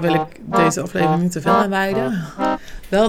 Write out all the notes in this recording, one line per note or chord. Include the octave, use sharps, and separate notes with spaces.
D#3
G3 A#3
D#3
G3 A#3
C3
G3 C4 D#4